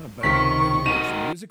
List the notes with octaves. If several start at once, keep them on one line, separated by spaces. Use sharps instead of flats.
C#2 C3 D#3 C#6 B6
D#4 F#4 A#4 D#7